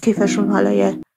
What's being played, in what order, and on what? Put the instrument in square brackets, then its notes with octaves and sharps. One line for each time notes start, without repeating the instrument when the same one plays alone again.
[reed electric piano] E3 F#3 B3 D#4 F4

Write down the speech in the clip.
کیفشون حالا یه